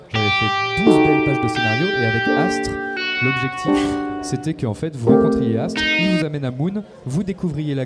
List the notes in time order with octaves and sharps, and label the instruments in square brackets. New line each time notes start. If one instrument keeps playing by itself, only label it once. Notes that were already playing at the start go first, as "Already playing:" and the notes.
[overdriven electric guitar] G4
[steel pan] D#4 F#4 A4
[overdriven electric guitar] G4
[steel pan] A#3 D4 A4 C5
[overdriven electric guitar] F#4
[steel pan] D4 G4 C5 G5
A3 C4 G4 A#4
[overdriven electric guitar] D#4